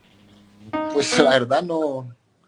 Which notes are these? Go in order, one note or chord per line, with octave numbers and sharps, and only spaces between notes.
D#4
B3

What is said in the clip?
Pues la verdad no.